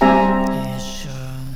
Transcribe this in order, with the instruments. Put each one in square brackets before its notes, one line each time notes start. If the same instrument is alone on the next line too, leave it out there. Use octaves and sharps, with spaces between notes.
[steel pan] G3 C4 G4 E5 G#5 A#5